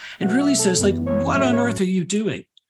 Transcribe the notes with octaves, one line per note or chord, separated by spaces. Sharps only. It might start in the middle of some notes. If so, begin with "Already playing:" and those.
B2 F#3 A3 C#4 F#5
E5
A4
F#2 E3 B3
C#5
A2 F#3 A3 C#4 E5
C#5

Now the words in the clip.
and really says, like, what on earth are you doing?